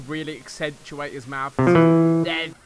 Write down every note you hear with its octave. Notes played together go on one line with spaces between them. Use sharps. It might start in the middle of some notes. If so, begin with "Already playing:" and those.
C3
F3
E3